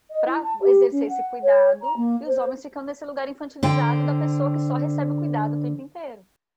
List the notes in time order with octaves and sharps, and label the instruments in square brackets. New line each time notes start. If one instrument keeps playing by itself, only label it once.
[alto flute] D#5
E4
A5
G4
C#4
F#5
C#5
A#5
A#3
C5
[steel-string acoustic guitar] D3 C5 G5